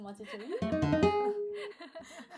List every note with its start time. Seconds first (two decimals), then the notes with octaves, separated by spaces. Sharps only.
0.62 A3
0.72 D#4
0.82 D3
0.92 D#4
1.03 G#4